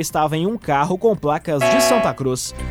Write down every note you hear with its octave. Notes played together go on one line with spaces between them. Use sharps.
B2 C#4 E5